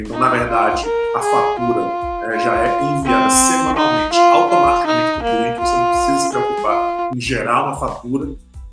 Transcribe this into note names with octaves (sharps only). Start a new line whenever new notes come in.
D#4
F4
A#4
G#4
F4
F4
C4
D#4
F4
F4
D#4
A#3
F4
G#4
F4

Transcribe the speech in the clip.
então, na verdade, a fatura é, já é enviada semanalmente, automaticamente para o cliente, você não precisa se preocupar em gerar uma fatura,